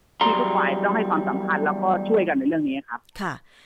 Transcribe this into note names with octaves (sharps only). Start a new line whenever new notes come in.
E2 F#3 G3 G#4 A#5 C6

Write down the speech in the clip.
ที่ทุกฝ่ายต้องให้ความสำคัญแล้วก็ช่วยกันในเรื่องนี้ครับ ค่ะ